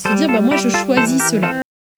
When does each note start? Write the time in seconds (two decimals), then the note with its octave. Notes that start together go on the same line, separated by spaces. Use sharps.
0.05 G3 A4 C5
0.28 F4 A4
0.51 G3 E4 G4
0.74 F4 A4
0.97 E3 A4 C5
1.20 G4 A#4
1.43 C4 F4 A4